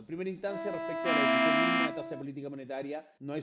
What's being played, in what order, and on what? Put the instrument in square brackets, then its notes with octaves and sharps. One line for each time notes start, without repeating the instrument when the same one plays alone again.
[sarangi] E4
[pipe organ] A#3 C4